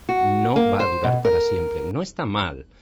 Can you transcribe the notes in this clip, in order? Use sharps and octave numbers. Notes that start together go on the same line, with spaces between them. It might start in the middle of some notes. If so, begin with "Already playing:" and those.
F#4
A#3
C5
B2
A#4